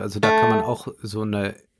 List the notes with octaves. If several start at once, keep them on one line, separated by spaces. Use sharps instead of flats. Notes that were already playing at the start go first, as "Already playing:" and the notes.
A3